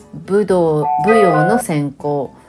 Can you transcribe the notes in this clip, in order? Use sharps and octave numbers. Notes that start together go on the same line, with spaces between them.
F#5 A5
A4 C5 F5 D#6 B6 D#7
C5 D#5 F#5 C6 F#6